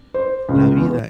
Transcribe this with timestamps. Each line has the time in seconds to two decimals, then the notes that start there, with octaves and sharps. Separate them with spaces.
0.14 C5
0.49 C#2
0.77 E2